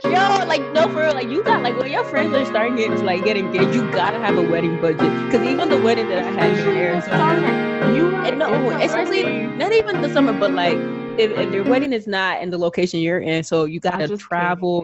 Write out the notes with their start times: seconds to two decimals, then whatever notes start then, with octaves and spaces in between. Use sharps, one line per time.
0.04 C#3 G3 A#3 C#5
0.75 C3 G3 A#3
1.46 C#3 F3 G#3 C#5
2.16 A#2 G#3 D#5
2.34 C#5
2.87 A#2 F3 G#3
3.22 C5
3.58 C3 D#3 G3 A#3
3.93 A#4
4.28 C#3 F3 A#3 G#4
4.99 C3 F3 A#3 G4
5.34 F4
5.46 F4
5.59 G4
5.70 A#2 G3 A#3
6.40 D#3 G#3 G#4
7.11 D#3 G#3 G#4
7.29 F4
7.47 A#3
7.82 D#3 G3 A#3 C4
8.52 D#3 G3 A#3
8.88 D#4
9.06 F4
9.24 C#3 G#3 D#4
9.94 D#3 F4
9.98 A#3
10.18 C#4
10.47 C#4
10.65 C#3 F3 A#3 C4
11.36 C3 F3 G#3
11.66 C#4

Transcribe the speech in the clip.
Yo, like no, for real, like you got like when your friends are starting it to like get engaged, you gotta have a wedding budget. Cause even the wedding that I had here in especially Arizona, summer. You are no, especially- not even the summer, but like if, if their wedding is not in the location you're in, so you gotta travel,